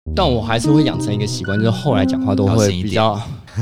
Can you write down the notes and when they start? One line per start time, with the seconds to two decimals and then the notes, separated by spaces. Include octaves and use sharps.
0.06 D#2
0.38 A#3
0.64 D#4
0.94 C3
1.08 B2
1.44 F#6
1.56 F#3
1.91 C4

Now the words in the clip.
但我还是会养成一个习惯，就是后来讲话都会比较，